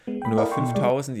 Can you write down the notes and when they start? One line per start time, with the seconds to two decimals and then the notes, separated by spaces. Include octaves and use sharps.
0.07 G#3 B3
0.22 G5 B5
0.38 E4 A4 A#4 D5 D#5 F5
0.51 G5 C6 C#6
0.75 G3 G#3 D5